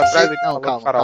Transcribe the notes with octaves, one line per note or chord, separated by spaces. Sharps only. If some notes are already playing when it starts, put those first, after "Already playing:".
F5